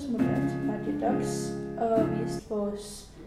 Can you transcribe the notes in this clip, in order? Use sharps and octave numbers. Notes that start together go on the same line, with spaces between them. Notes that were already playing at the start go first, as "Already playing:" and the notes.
C#3 F3 G#3 C4
C4
C#4
C#4
D4
C#3 F3 G#3
C#3 F3 G#3 D#4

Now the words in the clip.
smuttede jeg til Party Dogs og viste vores